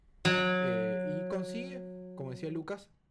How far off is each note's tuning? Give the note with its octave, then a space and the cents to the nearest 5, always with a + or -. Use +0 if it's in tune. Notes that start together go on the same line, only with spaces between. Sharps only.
F#3 -20